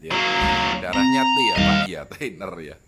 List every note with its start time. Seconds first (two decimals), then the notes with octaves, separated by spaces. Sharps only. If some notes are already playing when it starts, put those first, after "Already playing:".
0.11 F#3 A#3
0.41 D2 A3
0.93 C4 A#5
1.56 D#2 G3 D#5 F5